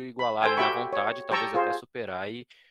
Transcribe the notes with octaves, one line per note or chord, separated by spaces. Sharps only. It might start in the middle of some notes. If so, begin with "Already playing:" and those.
B5
A4 C5 G5 G#5
F#4 G4 E5 G5 B5 C#6
C#5
G4 G5 A5 A#5 C#6 E6
F4 G#4 C5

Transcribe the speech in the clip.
igualar ali na vontade, talvez até superar e